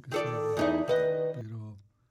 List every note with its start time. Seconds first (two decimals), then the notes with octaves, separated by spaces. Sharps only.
0.12 D#3 A4 D5
0.57 E2 D#4 E4
0.88 D#3 B4 D#5